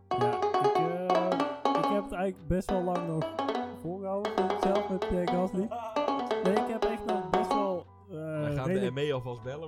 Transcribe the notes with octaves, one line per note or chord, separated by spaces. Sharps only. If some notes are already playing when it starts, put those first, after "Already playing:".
F#4
G#4
F#4
G#4
F#4
G#4
F#4
F#4
E4
C#4
D4
C#4
D4
C#4
B3
D4
E4
C#4
A3
B3
A3
F#3
G#3
F#3
G#3
A3
B3
D4
C#4
B3
A3
A3
B3
G#3
F#3
F#3
C#4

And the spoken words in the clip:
Ja, ik, eh, ik heb het eigenlijk best wel lang nog volgehouden, vind ik zelf, met Pierre Gasly. Nee, ik heb echt nog best wel eh, Wij gaan redelijk, de ME alvast bellen.